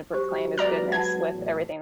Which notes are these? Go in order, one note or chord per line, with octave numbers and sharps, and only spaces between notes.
F#3 G4 C5
G#3 B3 B4 D5 A#5 F6
F#5 A5 G#6
E2 A2